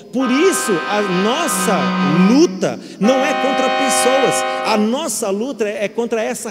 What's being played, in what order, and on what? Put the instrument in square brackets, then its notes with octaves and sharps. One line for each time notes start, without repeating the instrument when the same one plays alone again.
[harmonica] B3 C4 D#4
[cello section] F#3
[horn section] C4 F#4 C5 D#5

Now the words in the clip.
Por isso, a nossa luta não é contra pessoas, a nossa luta é contra essa